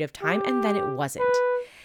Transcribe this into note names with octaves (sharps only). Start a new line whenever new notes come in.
G4
B4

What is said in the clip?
of time and then it wasn't.